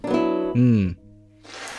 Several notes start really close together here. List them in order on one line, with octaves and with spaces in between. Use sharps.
D4 F#3 B3 E4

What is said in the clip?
Hmm.